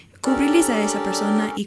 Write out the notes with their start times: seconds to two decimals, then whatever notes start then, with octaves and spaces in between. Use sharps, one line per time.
0.25 C#4 D4 G4 A4 A#4 D5